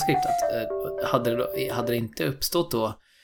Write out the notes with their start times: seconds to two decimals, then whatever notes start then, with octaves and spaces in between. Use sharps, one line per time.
0.01 G5
0.14 F#5
0.28 F5
0.42 D5 E5
0.70 G4
0.98 D5
1.26 D5
1.54 G4
1.82 D5